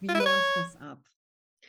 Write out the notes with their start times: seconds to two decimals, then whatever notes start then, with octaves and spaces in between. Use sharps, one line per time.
0.09 F4
0.14 E4
0.20 B4
0.26 C#5